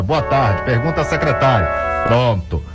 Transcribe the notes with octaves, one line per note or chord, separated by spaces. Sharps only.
G#3 D4 F#4 A4 C#5
C#5 E5
B3 F#4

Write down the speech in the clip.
Boa tarde. Pergunta a secretária. Pronto.